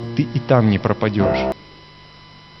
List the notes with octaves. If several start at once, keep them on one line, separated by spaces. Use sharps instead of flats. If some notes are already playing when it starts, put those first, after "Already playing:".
Already playing: A#2
C2 C3 G3